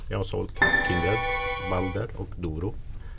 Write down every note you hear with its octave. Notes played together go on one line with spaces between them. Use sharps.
B4 G5 C#6 A6